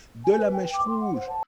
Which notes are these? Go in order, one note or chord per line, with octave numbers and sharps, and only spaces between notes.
G#5
B4
G5
D6
C6
F#5
C5
A5